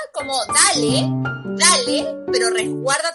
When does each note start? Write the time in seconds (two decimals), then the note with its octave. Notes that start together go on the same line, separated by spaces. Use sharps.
0.20 C7
0.49 D6
0.75 D3
0.88 C3
1.25 F6
1.45 G3
1.86 D4
2.00 C#5
2.28 F#4
2.63 D3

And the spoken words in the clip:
como dale, dale, pero resguarda